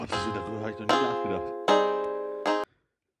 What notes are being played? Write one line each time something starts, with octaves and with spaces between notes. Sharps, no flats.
C4 F4 G#4
C4 F4 G#4
G3 C4 D#4 G#4
C4 D#4 G#4